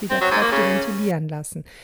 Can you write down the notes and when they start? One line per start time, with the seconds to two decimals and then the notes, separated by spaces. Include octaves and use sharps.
0.10 C4
0.20 F#3
0.31 G#2
0.41 A#3
0.51 C#3